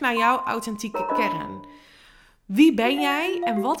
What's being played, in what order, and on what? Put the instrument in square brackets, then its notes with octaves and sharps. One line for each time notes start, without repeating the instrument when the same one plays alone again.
[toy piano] C6
D#4 A#4 C#5 A#5
D4 A#4 C5 D#5 A5 B5
[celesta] F#4
F#5
A#6
F4
F5
G4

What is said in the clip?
naar jouw authentieke kern. Wie ben jij en wat